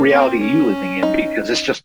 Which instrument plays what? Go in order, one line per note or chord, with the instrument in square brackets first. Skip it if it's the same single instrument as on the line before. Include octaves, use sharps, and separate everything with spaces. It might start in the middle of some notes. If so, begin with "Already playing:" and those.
Already playing: [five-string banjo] A#3
[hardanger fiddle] C4
C#4
[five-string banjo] D#4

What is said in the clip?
reality are you living in? Because it's just